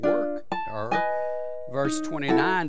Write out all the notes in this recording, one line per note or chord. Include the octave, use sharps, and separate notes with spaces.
D4 F4
A5
B4 D#5 G#5
D#4
E4 F#4 A4 A5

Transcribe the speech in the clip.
work her, Verse 29